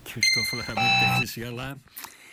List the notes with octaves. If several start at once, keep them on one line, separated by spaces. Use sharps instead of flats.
C7
B1 G5 E6